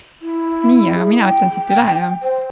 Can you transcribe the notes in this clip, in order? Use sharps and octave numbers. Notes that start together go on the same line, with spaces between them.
E4
G#4
G5
C5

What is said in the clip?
nii, aga mina võtan siit üle ja